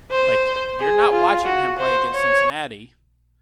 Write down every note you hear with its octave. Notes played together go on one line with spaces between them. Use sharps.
C5
G#4
F4
F#4
C5
C#5